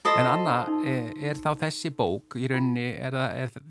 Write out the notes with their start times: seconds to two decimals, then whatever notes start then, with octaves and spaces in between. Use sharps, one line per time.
0.05 F4 A4 C5 D#5 A5
0.27 F4
0.47 D4
0.67 D#4
2.54 F4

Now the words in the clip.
En Anna, er, er þá þessi bók í rauninni, er, er,